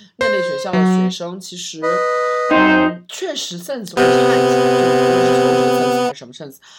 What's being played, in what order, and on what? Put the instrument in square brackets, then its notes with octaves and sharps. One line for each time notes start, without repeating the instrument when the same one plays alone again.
[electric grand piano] C5
F#3
[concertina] B4 D#5
[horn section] F#2 C4 C5 [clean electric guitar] D#4
[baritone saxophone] C3 [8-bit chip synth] B3